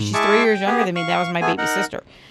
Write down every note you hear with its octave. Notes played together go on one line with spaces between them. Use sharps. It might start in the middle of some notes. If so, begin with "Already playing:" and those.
G#3 E4 G#4 A5 C#6 D6
G5
B3 G4 G#4
F5 C#6
A3 B3 G#4 G#5
D#4 A#4 F#5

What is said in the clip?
she's three years younger than me. That was my baby sister.